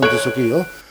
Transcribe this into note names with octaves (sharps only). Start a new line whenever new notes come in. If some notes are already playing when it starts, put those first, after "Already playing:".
A4 C#5 F#6 D7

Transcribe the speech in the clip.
Und ich sage, ja,